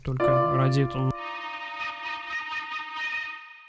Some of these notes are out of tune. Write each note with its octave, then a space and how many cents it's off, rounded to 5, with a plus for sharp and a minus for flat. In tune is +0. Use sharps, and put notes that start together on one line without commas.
F4 -20 D5 +0